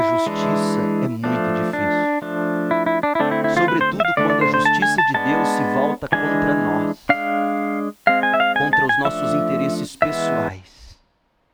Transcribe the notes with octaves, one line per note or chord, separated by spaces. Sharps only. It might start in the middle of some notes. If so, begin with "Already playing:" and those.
Already playing: E4
E3 G#3 D4
F3 A3 D4
D4
F3 A3 D4
E4
E4
D4
E4
D3 A3 C4 D4
E4
E4
F4
B4
C5
E5
F5
D3 A3 D4 D5
D5
C5
C5
A5
G#5
A5
G#3 B3 D4 A5
E3 G#3 D4 G#5
G#3 D4 F5
G#3 C4 F5
G#5
E5
F5
G#5
A5
G#5
F3 A3 D4 E5
E3 G#3 B3 E5